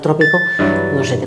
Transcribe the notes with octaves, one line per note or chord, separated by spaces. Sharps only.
A6
G2 E3 F#3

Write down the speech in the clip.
trópico, no sé, te